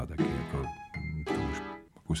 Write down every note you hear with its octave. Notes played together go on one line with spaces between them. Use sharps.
E3 F3 G#3 B3
G#5
C7
G3 B3 D4 E4 G4 G#4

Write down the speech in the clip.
a taky jako to už, už